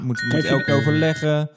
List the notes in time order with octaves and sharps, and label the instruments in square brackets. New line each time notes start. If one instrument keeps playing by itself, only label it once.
[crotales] F#6 A#6
[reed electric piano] A2 [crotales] G#6 C7 G7